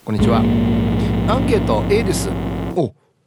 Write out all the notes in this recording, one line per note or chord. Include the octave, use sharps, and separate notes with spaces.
A#1 G#2 G#3 A#3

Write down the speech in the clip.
こんにちは。アンケート A です。お